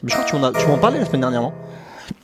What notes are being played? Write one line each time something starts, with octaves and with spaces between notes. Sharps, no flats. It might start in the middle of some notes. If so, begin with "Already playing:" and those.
A#3 E4 D#5 F#5 G5
E2 C3 E3 G#3 A#4 D6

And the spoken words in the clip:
Mais je crois que tu m'en, as- tu m'en parlais la semaine dernière, non?